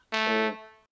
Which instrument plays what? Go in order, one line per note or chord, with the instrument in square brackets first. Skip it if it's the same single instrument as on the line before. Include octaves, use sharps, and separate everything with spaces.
[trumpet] A3